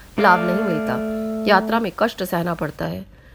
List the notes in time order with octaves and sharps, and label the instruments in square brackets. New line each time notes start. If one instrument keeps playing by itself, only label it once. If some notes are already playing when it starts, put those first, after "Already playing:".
[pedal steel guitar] A3 D5 F5